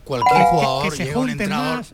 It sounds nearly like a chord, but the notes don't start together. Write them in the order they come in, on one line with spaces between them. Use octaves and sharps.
B5 F#5 B4 G#5 F5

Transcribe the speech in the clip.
cualquier Que- jugador que se llega, un entrenador, más.